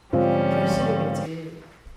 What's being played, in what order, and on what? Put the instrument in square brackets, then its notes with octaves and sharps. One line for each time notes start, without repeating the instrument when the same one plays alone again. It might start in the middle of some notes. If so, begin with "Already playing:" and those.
[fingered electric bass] G#2 D3 G#3 [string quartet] F3 G3 C#4 [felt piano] C4 F4